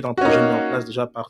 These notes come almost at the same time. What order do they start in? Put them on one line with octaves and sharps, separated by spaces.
F#4 C#4 D#4 A#3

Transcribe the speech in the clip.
d'un projet mis en place déjà par